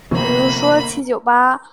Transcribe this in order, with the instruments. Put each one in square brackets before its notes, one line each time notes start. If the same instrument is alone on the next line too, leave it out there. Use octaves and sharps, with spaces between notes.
[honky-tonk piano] G1 [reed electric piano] C3 [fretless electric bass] F3 C4 [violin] A#3 B5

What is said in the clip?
比如说七九八，